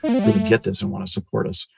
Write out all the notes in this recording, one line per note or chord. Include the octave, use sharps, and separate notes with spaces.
D#4
A#3
C4
G3
A3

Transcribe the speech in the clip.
really get this and want to support us